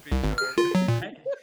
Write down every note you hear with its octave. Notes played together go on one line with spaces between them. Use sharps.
C2
G#1
F6
F4
F#3
A#2